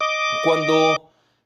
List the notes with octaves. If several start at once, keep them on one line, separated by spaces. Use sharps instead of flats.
D#5 D6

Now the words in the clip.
cuando